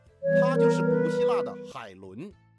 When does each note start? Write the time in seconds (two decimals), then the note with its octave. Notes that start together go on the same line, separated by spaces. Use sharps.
0.23 E3 G3 B3 C#5
0.54 A#4
0.86 B4